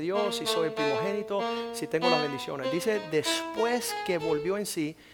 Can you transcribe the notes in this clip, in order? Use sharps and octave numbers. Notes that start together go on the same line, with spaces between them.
A#3
A3
A3
A#3
B3
C4
D#4
E4
A#4
G#4
A4